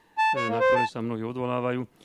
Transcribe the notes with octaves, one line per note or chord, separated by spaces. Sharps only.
A5
C#5
A#3
C5
A5